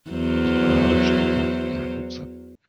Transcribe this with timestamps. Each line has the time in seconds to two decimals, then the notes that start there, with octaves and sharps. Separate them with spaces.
0.10 E2 F#3 C5